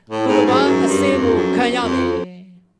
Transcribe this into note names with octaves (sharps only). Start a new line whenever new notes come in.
A2
G#2
F#2
F#2
G2
F2
F#2
F#2
F2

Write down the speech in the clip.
သူတို့ဘာအစေကိုခံရမယ်